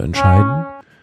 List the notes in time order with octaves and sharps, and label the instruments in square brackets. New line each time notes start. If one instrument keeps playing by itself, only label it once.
[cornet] C#4